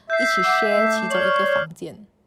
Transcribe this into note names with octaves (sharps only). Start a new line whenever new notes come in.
E5 G6 C7
F#5 D6
A3
C#5 D5 F6 F#7